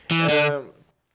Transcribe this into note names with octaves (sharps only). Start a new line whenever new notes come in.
E3
D3